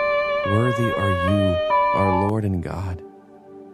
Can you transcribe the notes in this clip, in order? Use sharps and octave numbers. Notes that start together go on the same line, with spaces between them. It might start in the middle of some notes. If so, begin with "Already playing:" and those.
Already playing: D5 C6
C#5
D#5
D5 B5
G#5
A5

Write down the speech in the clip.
Worthy are you, our Lord and God,